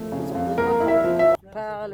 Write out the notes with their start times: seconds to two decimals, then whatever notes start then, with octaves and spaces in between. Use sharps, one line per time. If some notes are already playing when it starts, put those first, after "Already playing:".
Already playing: F3 A3
0.12 C#3
0.35 F2
0.58 A#3 A#4
0.80 E4
0.88 E5
1.04 F3
1.19 E5